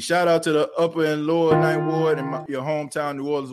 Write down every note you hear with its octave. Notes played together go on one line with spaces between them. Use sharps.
D#3 F4